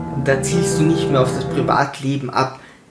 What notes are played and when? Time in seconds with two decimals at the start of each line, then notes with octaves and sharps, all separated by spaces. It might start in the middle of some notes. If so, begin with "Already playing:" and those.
Already playing: D#2 E3
0.13 C#3
0.32 G3
0.52 G3
0.71 E3
0.91 G3
1.09 C#3
1.29 C#3
1.49 E3